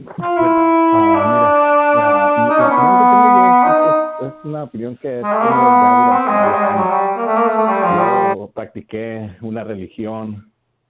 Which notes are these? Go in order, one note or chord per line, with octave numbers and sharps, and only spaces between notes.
F4
E4
D4
D#4
C#4
B3
D#4
D#4
G#3
A3
A#3
B3
C4
G#3
G3
G#3
G3
F#3
G3
A#3
A3
A#3
A3
A3
G3
F3
G3